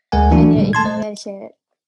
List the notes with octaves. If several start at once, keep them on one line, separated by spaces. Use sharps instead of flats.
D2 G#3 A#4 F#5 G#5
E3 F#3 A3 D4 E4 F#4
A#2 D3 G3 G#3
A5 C6 G#6
A3 C5 D#5